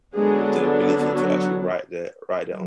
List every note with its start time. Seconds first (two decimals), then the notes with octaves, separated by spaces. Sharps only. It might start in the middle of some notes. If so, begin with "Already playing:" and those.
0.15 D3 F#3 G#3 B3 D4 G#4
1.12 F#3 F#4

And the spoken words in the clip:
with the ability to actually write their write their mm-hmm.